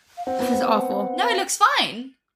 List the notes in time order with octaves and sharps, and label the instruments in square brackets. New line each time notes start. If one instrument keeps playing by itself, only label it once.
[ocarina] F5
[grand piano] C4 [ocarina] F#5
[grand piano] B3
C4
[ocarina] F5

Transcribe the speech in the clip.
This is awful. no, it looks fine.